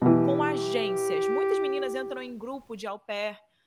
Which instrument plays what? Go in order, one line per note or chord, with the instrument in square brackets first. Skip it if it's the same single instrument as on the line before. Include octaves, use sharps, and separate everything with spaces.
[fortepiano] B2 E3 [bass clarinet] G4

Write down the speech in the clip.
com agências. Muitas meninas entram em grupo de au pair